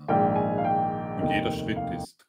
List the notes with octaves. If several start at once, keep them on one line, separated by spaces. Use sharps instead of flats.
A#1 G#2 D#3 G5
G#5
F5
G5
F1 D#2 D#3
F5